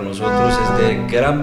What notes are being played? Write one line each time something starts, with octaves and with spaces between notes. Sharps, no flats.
A#1 G#3 B3
B2 G3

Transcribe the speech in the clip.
nosotros es de gran